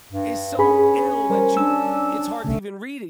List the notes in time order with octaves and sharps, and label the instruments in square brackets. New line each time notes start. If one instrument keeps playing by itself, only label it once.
[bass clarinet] G2
[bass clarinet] C#4 [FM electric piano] G#4 B5
[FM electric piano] G3 A#4 C5
[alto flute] D4 [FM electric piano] E6
[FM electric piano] C2 C#3 [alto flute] A3